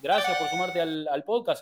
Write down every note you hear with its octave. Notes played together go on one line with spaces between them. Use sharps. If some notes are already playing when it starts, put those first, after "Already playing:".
G5
D5
F#5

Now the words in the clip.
Gracias por sumarte al, podcast.